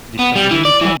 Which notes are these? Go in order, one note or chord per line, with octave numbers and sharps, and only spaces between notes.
B3
G3
E3
D5
E3